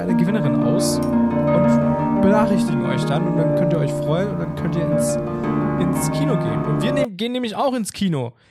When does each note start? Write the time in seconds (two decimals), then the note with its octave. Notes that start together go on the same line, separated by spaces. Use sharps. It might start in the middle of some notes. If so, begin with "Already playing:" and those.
Already playing: F3 D4 D#4 A#4
0.09 A#3
0.26 D3
0.44 D4
0.61 F3
0.78 F2
0.95 C4
1.13 A#3
1.30 D3
1.47 D#4
1.64 A#3
1.81 D#2
1.99 D4
2.16 G3
2.33 D2
2.50 A#3
2.68 F4
2.85 D#3
3.02 G#4
3.19 D4
3.36 D3
3.54 G4
3.71 F3
3.88 F2
4.06 F2
4.23 F3
4.39 D2
4.57 D2
4.75 D4
4.92 A#2
5.09 F4
5.26 F3
5.43 D2
5.61 G#3
5.78 C4
5.95 D#3
6.12 D#3
6.30 F3
6.47 D2
6.64 D2
6.81 D4